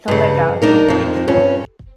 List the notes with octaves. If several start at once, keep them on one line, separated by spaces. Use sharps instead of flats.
G2 C#3
D4 D#4 A#4
F2 F3
G2 C#4